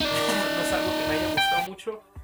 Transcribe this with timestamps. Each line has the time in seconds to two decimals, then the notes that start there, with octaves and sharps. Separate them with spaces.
0.01 D#4 D5
1.38 G5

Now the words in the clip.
No, no, no es algo que me haya gustado mucho.